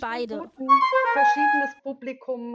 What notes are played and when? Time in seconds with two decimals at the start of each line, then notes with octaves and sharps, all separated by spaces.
0.69 C#6
0.81 C6
0.93 C5
1.05 A#4
1.16 G#5